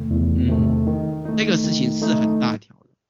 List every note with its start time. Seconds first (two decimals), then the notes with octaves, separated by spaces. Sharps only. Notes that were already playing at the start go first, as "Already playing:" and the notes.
Already playing: E2 C3 D#3 A3
0.11 E2
0.48 C3 D#3 A3
0.87 D#3
1.25 A3 D#4
1.64 D#3
2.02 A3 D#4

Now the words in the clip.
嗯，这个事情是很大条的，